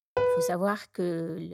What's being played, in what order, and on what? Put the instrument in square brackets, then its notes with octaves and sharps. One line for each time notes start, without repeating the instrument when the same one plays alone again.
[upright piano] B4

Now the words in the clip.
Il faut savoir que